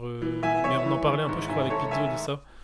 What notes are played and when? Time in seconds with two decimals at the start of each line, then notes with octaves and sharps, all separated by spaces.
0.22 E3
0.43 E3 E5 G#5
0.64 E3 C#5 E5
0.85 E3
1.07 D#3
1.29 G#2
1.49 G#2 E5 G#5
1.70 G#2 A4 C#5
1.91 D#3 E5 G#5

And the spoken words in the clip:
euh, Mais on en parlait un peu, je crois, avec Pizzo de ça.